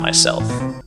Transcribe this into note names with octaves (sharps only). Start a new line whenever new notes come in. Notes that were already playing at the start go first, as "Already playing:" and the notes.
Already playing: E3
A2
B2
C3